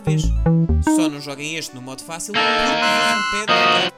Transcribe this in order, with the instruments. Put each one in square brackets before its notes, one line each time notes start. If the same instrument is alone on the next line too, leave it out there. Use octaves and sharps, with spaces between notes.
[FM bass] D#3
A1
E3
D#2
D#4
[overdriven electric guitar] A#3 D#4 [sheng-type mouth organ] A4
[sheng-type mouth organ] C6 E6 F#6
[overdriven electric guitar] F3 F#4 [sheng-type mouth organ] A#3 D#5 D#6